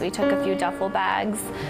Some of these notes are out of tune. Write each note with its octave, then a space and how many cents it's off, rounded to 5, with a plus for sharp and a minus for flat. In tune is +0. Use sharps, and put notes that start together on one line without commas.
C#4 +30